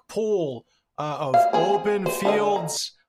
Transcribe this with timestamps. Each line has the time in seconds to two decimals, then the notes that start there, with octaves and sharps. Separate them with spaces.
1.34 F5
1.53 C4 G#4
2.06 C5
2.25 D3 A4 D#5
2.56 A#5